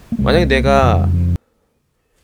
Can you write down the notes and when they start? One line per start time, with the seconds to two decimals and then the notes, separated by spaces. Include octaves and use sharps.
0.12 A#3
0.19 C2 C3 G#3
0.51 A#3
0.67 G#3
0.82 F2 C#3 F3
0.98 G3
1.14 F3